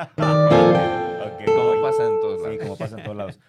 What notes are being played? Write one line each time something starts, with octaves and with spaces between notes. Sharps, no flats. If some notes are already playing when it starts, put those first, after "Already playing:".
D#3 D5
F2 A#2 F4 A4 C5 G#5
G5
A4